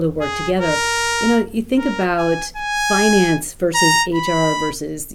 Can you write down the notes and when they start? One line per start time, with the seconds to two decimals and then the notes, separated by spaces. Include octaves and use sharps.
0.21 G#4
0.60 A#4
1.78 A#4
2.17 G#5
2.57 G#5
3.75 A#5
4.14 B5